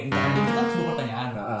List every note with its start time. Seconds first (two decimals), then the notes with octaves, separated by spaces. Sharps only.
0.12 G2
0.24 C#3
0.35 G#3
0.47 A#3